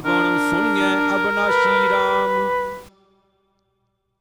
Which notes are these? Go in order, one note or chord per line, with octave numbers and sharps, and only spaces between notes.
D4 A#4
B4